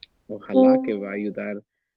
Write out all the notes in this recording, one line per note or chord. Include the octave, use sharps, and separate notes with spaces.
C4